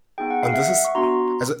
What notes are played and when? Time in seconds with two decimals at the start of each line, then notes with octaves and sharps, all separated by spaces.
0.18 B3 D#4 G#4 G5
0.30 F#5
0.43 F5
0.54 E5 F#5
0.85 C#6
0.95 B3 D4 F#4 A#5 C6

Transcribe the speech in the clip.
und das ist, also